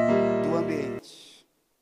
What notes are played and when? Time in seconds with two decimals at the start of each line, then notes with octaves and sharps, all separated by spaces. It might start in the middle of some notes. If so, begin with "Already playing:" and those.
Already playing: A#2 D#5 E5
0.08 G3 A#3